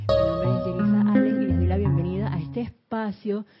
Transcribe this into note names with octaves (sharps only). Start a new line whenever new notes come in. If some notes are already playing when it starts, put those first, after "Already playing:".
Already playing: G#2
C2 C#5 D#5
B2
G#3
C4
F2
C#3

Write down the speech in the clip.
Mi nombre es Yelisa Allen y les doy la bienvenida a este espacio.